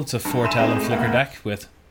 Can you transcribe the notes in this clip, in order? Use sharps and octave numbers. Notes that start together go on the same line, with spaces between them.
G2
E5 G#5 C6 D#7 E7
G#3 B3 C4 D#4 G#4 D#5
A2
F1 A#3 F#5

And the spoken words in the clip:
It's a Foretell and Flicker deck with